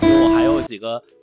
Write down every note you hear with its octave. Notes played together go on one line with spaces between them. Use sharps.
E4